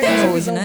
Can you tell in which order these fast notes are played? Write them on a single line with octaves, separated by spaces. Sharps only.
C5 E5 E4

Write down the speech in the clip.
tem com hoje, visão né?